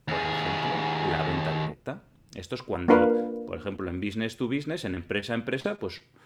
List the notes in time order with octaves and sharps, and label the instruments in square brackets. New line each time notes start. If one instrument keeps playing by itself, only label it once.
[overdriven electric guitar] D#2 G#4
[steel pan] A#3 D4 F4 A#4 B4 F5